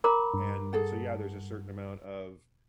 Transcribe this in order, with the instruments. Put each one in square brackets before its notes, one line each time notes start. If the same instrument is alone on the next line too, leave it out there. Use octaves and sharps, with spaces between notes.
[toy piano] A#4 A#5 D6 [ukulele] B5
[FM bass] G2
[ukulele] G#4 A4 F#5